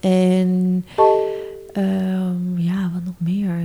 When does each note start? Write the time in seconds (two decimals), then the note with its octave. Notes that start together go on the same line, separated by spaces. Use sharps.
0.98 G4 A4 D#5 A5 C#6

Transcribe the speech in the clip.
En... Um, ja, wat nog meer?